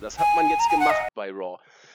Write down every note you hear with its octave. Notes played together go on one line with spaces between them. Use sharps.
G#5
A#5
G#5
F#5
D#5